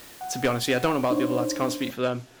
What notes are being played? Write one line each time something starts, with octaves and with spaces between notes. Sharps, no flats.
F#5
D4 D#4 C5 C#5